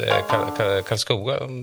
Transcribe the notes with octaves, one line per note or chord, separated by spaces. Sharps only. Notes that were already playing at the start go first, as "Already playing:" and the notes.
G#3 C#5 F5
D3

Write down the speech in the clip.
Karl- Karl- Karlskoga